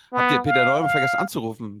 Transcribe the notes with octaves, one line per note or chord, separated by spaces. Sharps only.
B3
F5
F5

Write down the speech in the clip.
habt ihr Peter Neumann vergessen anzurufen?